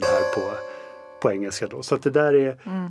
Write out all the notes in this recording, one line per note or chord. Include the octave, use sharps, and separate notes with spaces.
D4 F#4 C5 C#5